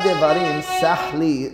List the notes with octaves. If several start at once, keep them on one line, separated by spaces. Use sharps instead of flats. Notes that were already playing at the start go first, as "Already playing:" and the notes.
Already playing: G#4
F#4
F#4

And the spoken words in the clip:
Devarim Sahli